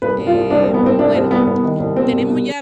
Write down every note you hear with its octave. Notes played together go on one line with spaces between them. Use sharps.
C2 B4
C2
F4
C2
C2 D4
C4
C2
B3
C2 C4
C2 D4
C2 C4
C2 B3
C2 B3
D#3
C2
B2 C4
C2
B2